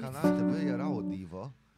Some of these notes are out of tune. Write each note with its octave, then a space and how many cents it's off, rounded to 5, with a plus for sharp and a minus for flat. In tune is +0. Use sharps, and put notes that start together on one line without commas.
F#3 -5 D4 +0